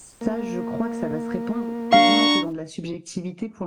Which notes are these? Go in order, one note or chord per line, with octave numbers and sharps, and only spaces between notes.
A#3
D4 F#4 F5 A#5 C#6